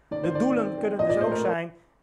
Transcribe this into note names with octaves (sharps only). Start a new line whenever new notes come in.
D#3 D5
C5
D#3 D5
C4
C4
A#2 D#5
D5
A3 C5
A#4